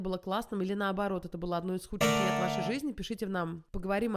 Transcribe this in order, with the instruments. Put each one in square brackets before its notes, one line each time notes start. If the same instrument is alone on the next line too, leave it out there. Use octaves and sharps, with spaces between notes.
[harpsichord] D3 A3 A#4 D5 A#5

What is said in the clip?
было классным, или наоборот, это было одно из худших лет вашей жизни, пишите нам, поговорим